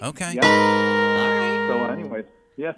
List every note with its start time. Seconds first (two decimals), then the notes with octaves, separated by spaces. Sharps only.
0.42 G#2 G#3 D#4 A#4 B4 A#5